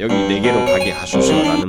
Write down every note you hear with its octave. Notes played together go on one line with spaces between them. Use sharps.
G2
B2
C#5
G#5
C2
D#3
D4